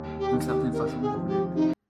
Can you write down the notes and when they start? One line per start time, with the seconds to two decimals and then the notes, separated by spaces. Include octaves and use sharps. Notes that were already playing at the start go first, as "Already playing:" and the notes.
Already playing: D#2
0.19 G4
0.33 D#3
0.46 G4
0.73 C3 A#4
1.01 G#4
1.14 F3
1.28 G4
1.55 C3 D#4